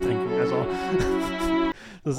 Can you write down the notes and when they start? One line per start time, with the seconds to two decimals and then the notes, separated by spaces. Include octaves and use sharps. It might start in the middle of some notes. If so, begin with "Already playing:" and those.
Already playing: F#3 C#4 E4 F#4
0.28 A4
0.68 F#4
1.09 E4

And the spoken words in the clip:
trinken. Also das